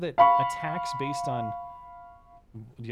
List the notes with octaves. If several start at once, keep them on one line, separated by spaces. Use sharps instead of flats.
F5 B5 C#6